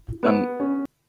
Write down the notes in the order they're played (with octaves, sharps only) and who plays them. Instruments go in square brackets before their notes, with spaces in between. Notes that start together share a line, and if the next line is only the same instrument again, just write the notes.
[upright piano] B3
C#4